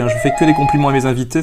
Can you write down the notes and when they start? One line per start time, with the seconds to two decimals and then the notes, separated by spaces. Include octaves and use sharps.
0.05 D#5
0.15 E5
0.24 F5
0.34 G#5